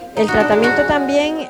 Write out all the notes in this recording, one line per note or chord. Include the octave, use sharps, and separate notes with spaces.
D#4
F#4
D4
G#3
F#4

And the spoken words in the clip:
el tratamiento también